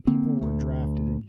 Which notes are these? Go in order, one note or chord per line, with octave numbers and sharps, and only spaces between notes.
D3 A#3 C4
D2 A3